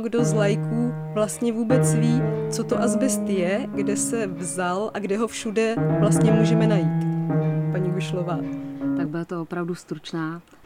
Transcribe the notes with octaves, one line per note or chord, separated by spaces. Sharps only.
D#3
D#3
A3
G#3
C#3
D#3
E3
E3
D#3
E3
D#3
C#3
C#3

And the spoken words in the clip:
kdo z lajků vlastně vůbec ví, co to asbest je, kde se vzal a kde ho všude vlastně můžeme najít. Paní Gušlová. Tak byla to opravdu stručná